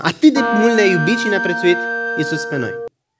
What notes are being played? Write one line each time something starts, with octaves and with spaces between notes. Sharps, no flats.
A#3 G6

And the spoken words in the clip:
Atât de mult ne-a iubit și ne-a prețuit Isus pe noi.